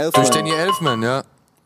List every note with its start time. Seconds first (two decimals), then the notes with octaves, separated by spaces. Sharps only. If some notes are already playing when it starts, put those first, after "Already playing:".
0.14 G#4 C5 D#5 F#5 C6
0.32 C#6
0.50 C#6
0.69 C6
0.87 C#6